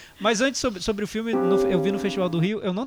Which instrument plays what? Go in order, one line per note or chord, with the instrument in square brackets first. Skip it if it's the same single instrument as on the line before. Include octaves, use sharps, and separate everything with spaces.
[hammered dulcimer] G2 C#3 D4 [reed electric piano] C4 G4